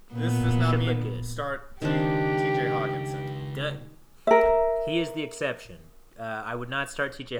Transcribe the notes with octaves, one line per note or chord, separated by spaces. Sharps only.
A#2 B3
C#2 D#3 C4 D4 G4
A#4 E5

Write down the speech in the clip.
This does not mean start T, T.J. Hockenson. du- He is the exception. Uh, I would not start T.J.